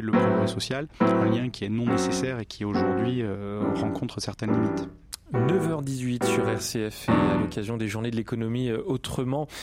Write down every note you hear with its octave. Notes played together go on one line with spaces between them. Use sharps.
A2 F#3 C4 E4 B4
A2 F#3 C4 E4 B4
F#2 F#3 C4 F#4
F#2 F#3 C4 F#4
F#2 E3 G3 D4
F#2 E3 G3 D4
A2 G3 B3 F#4
A2 G3 B3 F#4
E2 B2 F#3 B3 D4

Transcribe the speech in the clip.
le progrès social, un lien qui est non nécessaire et qui aujourd'hui euh, rencontre certaines limites. 9h18 sur RCF et à l'occasion des journées de l'économie euh, autrement